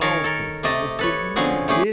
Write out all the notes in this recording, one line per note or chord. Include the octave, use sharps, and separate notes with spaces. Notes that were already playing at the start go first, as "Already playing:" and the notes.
D#3 G#4 A#4 C#5 A5
A4 A#4
C3 A3 G4 D#5 A5
A4 B4 C#5
D3 F3 C4 C#4 F#4 G#4
A3 C#4 G4 G#4 B4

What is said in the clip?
alto que você não vê